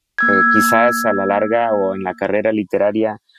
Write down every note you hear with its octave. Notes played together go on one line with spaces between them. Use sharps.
A#3 E6 G#6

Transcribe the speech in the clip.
eh, quizás a la larga o en la carrera literaria